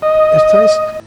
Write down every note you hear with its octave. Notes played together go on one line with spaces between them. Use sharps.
D#5